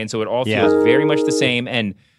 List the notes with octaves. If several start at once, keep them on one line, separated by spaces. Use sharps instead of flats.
D#4 G#4 A#4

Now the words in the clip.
And so it all Yeah. feels very much the same. And